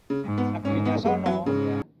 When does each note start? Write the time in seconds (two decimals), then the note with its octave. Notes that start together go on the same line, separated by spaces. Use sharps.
0.10 C#3
0.24 G#2
0.38 B3
0.65 G#2 C#4
0.85 B3
1.05 F#2 G#3
1.26 F#3
1.46 G#2 C#3